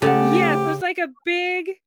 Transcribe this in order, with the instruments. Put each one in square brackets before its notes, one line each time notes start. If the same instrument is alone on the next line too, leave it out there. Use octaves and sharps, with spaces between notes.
[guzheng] C#3 [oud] F3 A3 C#4 [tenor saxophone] G4 [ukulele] A4 F#5